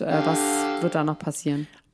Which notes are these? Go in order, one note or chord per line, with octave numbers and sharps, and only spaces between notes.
D3 G4 F5